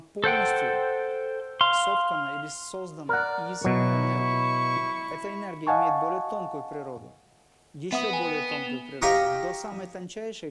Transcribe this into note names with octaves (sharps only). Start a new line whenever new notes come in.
A4 C5 F#5 G5
F5 C6
A#4 D5 F#5
B2 F#3 E4 C#6
D#5 F5 F#5 G#5 A5 C#6
B3 E5 F#5 D#6
G5 G#5
E7 F7 G7
G4 D#5 F5 A#5 C#6 D#6